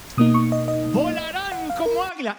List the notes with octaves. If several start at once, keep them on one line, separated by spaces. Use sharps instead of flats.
B2 A#3 D#4 D#6
C#6
D#5
D#5
F#5
F5
A#4